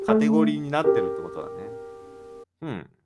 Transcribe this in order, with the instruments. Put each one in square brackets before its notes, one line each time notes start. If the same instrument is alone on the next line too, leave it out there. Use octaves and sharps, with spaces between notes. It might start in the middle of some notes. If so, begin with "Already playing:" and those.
Already playing: [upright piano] G4
[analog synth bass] A3
[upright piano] G4 A#4